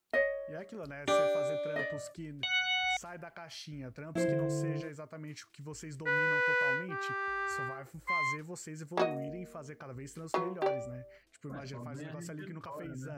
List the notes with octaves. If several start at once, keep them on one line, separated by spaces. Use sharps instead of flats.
C#5 D#5
D4 G4
D5 D#5
F#5
F3 E4 C5
D3
B4
G4
C6
A#3 F#4 D#5
F#3 F4 B4
G4 D5